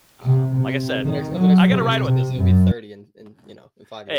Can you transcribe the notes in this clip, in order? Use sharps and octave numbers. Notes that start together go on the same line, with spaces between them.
C3
C3
D#3
F#3
C3
C3
F#2